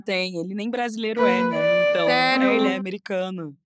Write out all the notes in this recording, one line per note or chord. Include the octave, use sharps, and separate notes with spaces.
A#3 B4
D5
C4